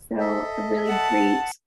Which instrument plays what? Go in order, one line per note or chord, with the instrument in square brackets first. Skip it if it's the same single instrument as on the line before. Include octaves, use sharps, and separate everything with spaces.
[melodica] A4 D#5 E5
[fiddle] F#5 A5